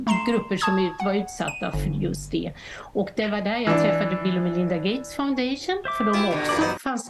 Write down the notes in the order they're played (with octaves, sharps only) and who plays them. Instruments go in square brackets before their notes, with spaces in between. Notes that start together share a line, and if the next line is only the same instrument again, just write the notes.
[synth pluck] A3 A#5 C6 C7 E7
A5 C#6 D#6 G#6
F#5
D#7
G1
[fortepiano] E3 D4
[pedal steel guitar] C5 E5 D6
[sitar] E4 [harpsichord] F4 G4
[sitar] B2 D3
[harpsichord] G2 A#2 E3 [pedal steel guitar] D5
[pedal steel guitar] F#3 [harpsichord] B3 D#4 C5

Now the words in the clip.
grupper som var utsatta för just det. Och det var där jag träffade Bill och Melinda Gates Foundation för de också fanns